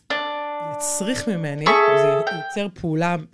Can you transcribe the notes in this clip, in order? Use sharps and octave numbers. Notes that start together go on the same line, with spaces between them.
D4
G#4 A4 E5 C#6
G5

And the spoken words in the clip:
יצריך ממני, זה ייצר פעולה